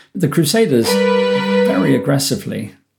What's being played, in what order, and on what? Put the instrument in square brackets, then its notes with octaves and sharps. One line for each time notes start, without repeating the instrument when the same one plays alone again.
[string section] G3 A#4 B4